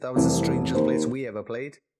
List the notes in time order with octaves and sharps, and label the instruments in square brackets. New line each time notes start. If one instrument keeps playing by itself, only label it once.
[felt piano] F1 E3 [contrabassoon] C2
[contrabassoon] D#2 [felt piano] C5